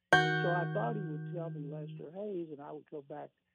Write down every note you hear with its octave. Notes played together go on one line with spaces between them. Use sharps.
D#3 F#4 G6